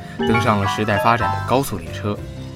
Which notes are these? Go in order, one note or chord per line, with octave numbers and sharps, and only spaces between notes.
A#3 G4 G#5 A6 F#7
G#5 C#6 F6 C#7 D7
F#5 B5 C#6 D6 G#6 B6
E6
D#5 A5 G#6 F7
G5 A5 B5 C6 E6 G6